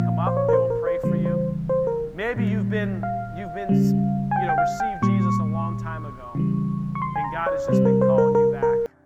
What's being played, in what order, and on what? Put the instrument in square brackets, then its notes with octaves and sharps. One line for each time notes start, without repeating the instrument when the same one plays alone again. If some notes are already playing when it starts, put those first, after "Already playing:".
Already playing: [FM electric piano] A#2 F3 F5
C5
C#5
A#4
C5
A#4
C5
C#3 E3 G3 C5
C5
C5
A#4
A#2 G3
F5
C#3 G3
G#5
G5
G5
F5
G5
A#2 G3 C#6
C#3 E3 G3
C#6
C6
G#5
A#5
C#5
C3 G3 C5
A#4
C5
A#4
A#4
A#4